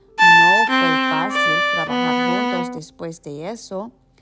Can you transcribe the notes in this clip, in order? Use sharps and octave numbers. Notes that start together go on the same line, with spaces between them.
A5
C4
D5
B3